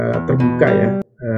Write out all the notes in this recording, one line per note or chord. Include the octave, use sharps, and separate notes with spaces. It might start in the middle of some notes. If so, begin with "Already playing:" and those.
E2
B2
G3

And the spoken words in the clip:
terbuka ya